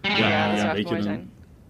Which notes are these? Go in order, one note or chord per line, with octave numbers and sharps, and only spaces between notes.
G3
G#3
G3
A#2
G#2